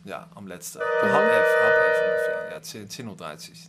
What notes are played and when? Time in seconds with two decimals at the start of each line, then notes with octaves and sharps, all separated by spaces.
0.79 A#4 B4 D5 D#5